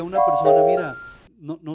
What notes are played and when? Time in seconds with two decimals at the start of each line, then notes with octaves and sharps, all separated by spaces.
0.14 D5 F5 F#5 B5 C#6
0.44 G#4 A#4 C#5 E5 F5 G5
0.77 F6